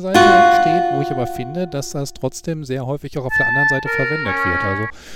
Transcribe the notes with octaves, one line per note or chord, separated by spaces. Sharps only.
F4 F#4
A5
A#4
C#4